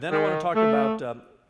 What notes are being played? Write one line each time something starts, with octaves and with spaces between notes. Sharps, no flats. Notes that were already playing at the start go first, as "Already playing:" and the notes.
D#3
A3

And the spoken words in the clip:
Then I want to talk about uh,